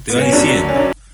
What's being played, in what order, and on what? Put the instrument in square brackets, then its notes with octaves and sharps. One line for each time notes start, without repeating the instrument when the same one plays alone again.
[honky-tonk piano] B3
C#4
F#2 D3 F#3 D4
C#4
D4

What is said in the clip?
Te va diciendo.